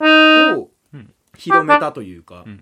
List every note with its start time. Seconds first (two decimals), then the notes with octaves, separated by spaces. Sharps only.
0.03 D#4
1.51 G4
1.69 D4